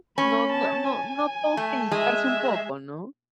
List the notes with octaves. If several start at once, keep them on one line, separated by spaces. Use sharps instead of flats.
C#4 B5
A5
G#5
A3
G#3 E5
E5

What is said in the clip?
No, no, no, no todos peñiscarse un poco, ¿no?